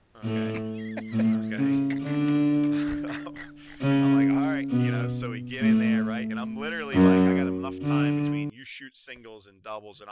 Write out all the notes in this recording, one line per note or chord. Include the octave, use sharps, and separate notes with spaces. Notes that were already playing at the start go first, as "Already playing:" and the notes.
A2 A3
A2 A3
C#3 C#4
D3 D4
C#3 C#4
B2 B3
A2 A3
F#2 F#3
D3